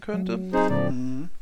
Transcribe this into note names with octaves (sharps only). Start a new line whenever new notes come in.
F#3
C4 D#4 G#4 C5
A#2 D3 F3 F#3 D5